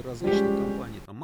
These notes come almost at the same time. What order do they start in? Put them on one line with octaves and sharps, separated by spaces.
F3 G3 G4 G#3 C#4